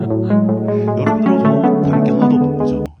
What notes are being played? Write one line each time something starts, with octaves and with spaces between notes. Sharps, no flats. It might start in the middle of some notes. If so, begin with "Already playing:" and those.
Already playing: A2 F#3
A2
G#3
A2
G#3
G#3
A3 D4
F#3 C#4
D3 A3
A3 B3
D3
A3
D3
G#3 B3
D3
G#3